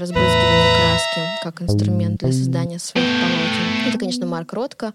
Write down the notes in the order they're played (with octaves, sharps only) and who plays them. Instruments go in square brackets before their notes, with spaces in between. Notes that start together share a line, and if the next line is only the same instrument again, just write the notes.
[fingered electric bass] E2 A2 [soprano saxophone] B4 [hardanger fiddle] E5 A#5
[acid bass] G#2
C3
[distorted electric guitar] A3 G5 [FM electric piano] B3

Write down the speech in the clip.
разбрызгивание краски как инструмент для создания своих полотен. Это, конечно, Марк Ротко,